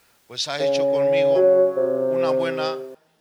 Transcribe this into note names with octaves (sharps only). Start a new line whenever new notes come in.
C#3
F#3
C3